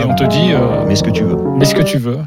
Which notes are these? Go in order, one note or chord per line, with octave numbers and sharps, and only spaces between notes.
F#2 F5
G#3 E5
B2 D#5
D5
C#2 C5
D#3 D5
D#3
F2
A3
F#3
C#3
G3 D#5
G3 D5